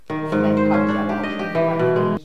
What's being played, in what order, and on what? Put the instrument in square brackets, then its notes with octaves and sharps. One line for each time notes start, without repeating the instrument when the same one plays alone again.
[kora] D#3
G#2
C5
C#4
D4
G4
D#5
G4
E3
B2
G#3